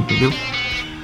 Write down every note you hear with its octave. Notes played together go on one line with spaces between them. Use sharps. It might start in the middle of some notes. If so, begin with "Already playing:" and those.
D#4
C4
B3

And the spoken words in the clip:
entendeu?